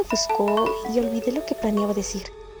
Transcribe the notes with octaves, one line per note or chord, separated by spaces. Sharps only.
E5 B5
A4 A5
E5 B5
C#6
A4 B5
F#5
C#5
A4
E5
E5
B4 C#6
B4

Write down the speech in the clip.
ofuscó y olvidé lo que planeaba decir.